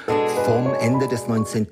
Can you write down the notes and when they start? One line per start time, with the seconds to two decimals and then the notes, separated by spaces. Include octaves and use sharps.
0.08 B2 G#3 D4 G#4 A4
0.37 B4
0.66 C#5
0.94 B5
1.37 C#6